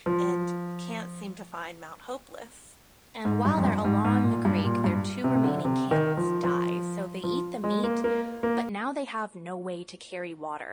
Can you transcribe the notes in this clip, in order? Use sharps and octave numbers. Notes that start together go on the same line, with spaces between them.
F3
G#2
G2
F2
G2
G#2
G#2
A#2
G2
A#2
G2
C3
C3
D3
C3
D#3
F3
F3
F3
G#3
A#3
A#3
A#3